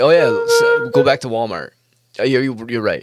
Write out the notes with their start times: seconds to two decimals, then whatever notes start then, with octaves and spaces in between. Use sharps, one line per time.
0.17 A#4
0.48 A#4
0.93 B4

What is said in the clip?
Oh yeah, go back to Walmart. Uh, You're, you're right.